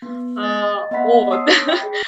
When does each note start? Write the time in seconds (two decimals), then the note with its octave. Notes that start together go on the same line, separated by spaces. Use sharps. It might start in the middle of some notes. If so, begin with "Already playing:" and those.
0.02 B3
0.43 D#5 A6
0.91 B3 D#5 E5 F#5 B5 B6
1.30 C#5 A5 C6 D#6 E6 C7
1.68 G5 B5
1.83 G#4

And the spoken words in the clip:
А, От